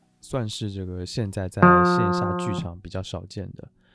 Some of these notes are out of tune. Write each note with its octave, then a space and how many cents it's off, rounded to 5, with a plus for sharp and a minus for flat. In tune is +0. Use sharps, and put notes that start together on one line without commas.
F3 +25